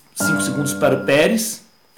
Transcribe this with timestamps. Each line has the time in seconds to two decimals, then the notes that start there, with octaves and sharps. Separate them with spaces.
0.20 G2 F6